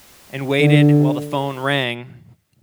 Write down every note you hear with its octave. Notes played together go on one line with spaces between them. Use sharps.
D3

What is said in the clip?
and waited while the phone rang.